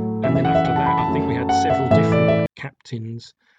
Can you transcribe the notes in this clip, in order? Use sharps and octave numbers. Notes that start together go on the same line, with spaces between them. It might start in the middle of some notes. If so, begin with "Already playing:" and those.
Already playing: A2 F#3 A3
F#2 E3 A3 E5
E5
F#5
E5
F#5
A5
B5
A5
F#2 F#3 A3
F#5
E5
A2 E3 A3 E5
D5
E5